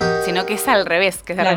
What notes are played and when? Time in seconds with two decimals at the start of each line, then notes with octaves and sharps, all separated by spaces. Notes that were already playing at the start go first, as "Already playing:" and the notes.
0.01 D#4 F#4 G4 A#4 G5